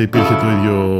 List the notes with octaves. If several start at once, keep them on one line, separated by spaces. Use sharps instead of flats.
C#3 F#3 E4 F4 A4